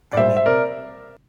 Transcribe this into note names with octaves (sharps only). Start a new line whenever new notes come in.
D5
A#2 G3 C5 E5
E5
C3 A#4 D5